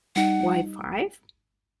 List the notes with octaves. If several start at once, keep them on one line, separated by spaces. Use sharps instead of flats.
G3 D#4 F#5